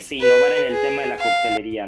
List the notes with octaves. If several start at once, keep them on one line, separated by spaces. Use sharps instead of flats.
B4
G#4
F5